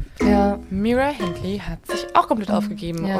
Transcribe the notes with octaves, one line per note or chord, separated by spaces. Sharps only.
C2 B3 E4 G#4 A#6 C7
F4 D#5 C6
F4 C#5 D5
G#3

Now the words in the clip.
Ja. Mira Hindley hat sich auch komplett aufgegeben, Ja.